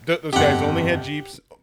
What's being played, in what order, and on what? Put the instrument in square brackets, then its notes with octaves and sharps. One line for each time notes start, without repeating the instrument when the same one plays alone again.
[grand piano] G1 F2 [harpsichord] G4 F#5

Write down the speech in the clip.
Th- those guys only had jeeps.